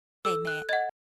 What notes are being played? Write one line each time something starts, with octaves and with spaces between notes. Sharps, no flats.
A4 E6
F#6
D#5 F#5 G#6